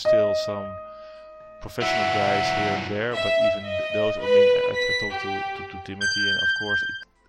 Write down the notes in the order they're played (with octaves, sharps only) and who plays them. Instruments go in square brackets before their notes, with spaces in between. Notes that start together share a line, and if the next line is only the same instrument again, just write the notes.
[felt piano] D#5
[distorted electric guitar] E3 F#3 [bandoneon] E5 F#5
[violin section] E5
D#5
B4
B6
G4
[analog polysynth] G6